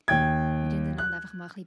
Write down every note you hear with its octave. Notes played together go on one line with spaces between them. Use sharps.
D#2 G5 G#6
F#6